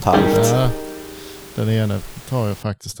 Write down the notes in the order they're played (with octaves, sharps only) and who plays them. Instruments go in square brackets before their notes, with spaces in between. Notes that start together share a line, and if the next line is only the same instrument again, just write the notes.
[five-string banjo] G3 D#4 G4 G#4 A#4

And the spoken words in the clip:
ett halvt. Ja, den ena tar jag faktiskt